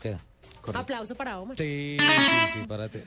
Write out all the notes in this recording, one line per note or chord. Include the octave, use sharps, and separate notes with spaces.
D4
D#4
C#4
E4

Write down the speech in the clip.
queda. Aplauso para Omar. Sí, sí, sí, párate.